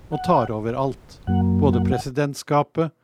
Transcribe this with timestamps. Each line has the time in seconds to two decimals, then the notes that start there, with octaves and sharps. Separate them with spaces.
0.12 F#5
1.27 F#2 F#3 A#3 F#5
1.73 F#5
1.92 F#5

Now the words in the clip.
og tar over alt, både presidentskapet